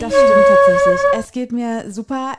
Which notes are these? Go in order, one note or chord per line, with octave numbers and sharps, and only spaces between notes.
C#5